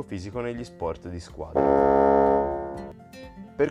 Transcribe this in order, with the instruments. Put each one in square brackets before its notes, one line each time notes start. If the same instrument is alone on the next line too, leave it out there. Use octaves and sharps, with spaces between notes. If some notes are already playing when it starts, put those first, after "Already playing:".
[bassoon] C#2